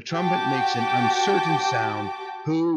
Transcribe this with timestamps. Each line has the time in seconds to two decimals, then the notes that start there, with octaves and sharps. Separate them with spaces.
0.12 F#4 G4 G5 A5 D6